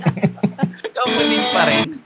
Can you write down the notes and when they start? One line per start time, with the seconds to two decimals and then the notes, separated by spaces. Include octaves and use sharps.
1.06 A3 D#4
1.18 D4
1.38 B3
1.53 A#3 E5
1.71 A3 E4